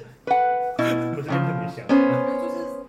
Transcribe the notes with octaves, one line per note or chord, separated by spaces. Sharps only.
B4 F#5
B2 E4
A2 C#3 F3
B3 C#4 C5